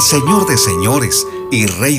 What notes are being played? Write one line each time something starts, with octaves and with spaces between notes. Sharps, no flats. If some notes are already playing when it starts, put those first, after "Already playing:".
Already playing: B5 D6
A4
A4
G4 A5 C#6
F#4